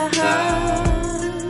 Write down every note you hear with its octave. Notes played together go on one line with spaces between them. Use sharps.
G2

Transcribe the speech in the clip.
هم